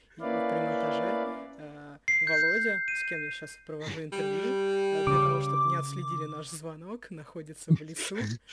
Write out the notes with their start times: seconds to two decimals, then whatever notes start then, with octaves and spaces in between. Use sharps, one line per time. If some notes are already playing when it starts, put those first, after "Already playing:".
0.21 A#3 C#4 E4 B4 D5 F5
2.08 C7
2.27 G6
2.88 D#7
4.12 G3
5.07 C#3 D6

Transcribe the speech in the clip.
И при монтаже а, Володя, с кем я сейчас провожу интервью, а, для того, чтобы не отследили наш звонок, находится в лесу,